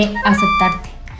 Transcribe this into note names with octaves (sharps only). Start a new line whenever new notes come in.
A#5
C5
C#5
D6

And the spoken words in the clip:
De aceptarte.